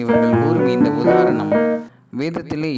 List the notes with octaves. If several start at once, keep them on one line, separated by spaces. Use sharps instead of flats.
A#3 D#4
A#2
F#3 B3
D3
F3 B3 D#4 F#4
D#3
A#3 D#4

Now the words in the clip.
இவர்கள் கூறும் இந்த உதாரணம் வேதத்திலே